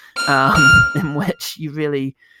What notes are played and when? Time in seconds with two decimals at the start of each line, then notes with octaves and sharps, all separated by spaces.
0.17 F6
0.55 F6